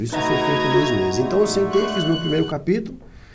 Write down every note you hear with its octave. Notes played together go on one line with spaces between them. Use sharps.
A3 D#4 F#4 B4 D#5 A#5 D#6 G#6
D3 G#3 A3
C#6 F#6